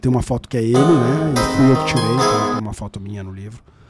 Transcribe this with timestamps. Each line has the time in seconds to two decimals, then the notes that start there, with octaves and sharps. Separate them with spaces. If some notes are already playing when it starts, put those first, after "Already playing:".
0.75 A1 G#3 F#5
1.36 C4 D#4 B4 C5 G5
1.75 D#3
1.97 G#5 C6
2.18 G#2 G#3 B3 E4 G#4